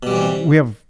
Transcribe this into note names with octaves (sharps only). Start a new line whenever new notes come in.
B2 E3 G3 C4